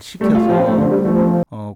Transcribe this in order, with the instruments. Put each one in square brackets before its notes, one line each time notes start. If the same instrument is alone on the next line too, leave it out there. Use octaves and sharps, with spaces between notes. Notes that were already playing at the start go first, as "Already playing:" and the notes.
[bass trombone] G3 [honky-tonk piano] A3
[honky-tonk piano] F4
[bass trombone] F3 [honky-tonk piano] G4
[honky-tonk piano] C4
A3
[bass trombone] D3 [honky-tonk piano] C4
[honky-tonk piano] G3
[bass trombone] F3 [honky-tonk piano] A3
[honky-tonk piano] C4